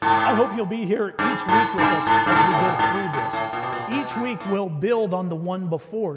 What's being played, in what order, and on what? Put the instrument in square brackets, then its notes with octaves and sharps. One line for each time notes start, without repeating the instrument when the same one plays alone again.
[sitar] G#2
G2
G#2
G2
G#2
G2
G#2
A2
B2
A#2
G#2
G#2
G#2
A2
A#2
B2
A#2
B2
A#2
A2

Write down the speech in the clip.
I hope you'll be here each week with us as we go through this. Each week we'll build on the one before.